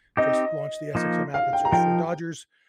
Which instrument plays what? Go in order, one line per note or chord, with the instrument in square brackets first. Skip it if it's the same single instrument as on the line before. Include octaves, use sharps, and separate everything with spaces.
[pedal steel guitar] C4 D#4 G4 [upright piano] D#5
[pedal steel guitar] F3 A#3 D#4
[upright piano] F5
G5
A#5
[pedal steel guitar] F3 D#4 A#4 [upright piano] G5